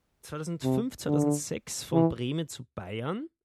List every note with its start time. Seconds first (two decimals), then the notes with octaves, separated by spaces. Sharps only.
0.64 C3
1.07 D3
1.93 E3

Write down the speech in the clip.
2005, 2006 von Bremen zu Bayern